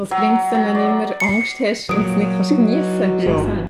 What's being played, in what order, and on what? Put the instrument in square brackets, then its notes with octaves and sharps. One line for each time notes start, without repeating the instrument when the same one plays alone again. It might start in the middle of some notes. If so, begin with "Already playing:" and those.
[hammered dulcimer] F#3
F#3
D5
[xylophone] C7 C#7
[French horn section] A#2 [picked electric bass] F#3 [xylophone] D#6 D7
[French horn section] E3 D#4 F#4
[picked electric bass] G1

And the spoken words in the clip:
Was bringt es denn, wenn du immer Angst hast und es nicht kannst genießen ja,